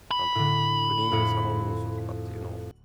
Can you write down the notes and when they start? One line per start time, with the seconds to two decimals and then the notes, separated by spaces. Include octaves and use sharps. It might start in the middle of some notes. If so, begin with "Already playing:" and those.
0.11 B5
0.35 A2 D3
1.12 F2 A2 C#7